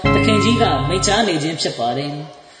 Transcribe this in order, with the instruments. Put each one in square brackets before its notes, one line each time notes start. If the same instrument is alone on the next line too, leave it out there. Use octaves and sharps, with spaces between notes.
[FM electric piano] G#1 C#3 C6 E6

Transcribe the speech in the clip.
တခင်ကြီးကမိန့်ကြားနေခြင်းဖြစ်ပါတယ်